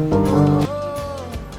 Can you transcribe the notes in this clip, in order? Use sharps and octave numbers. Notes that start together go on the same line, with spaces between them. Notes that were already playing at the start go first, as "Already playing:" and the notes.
Already playing: D#3
G2 A#4
D3